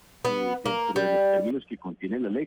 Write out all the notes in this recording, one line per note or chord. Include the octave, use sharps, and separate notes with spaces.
B3
A#3
G3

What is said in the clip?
eh, dentro de los términos que contiene la ley.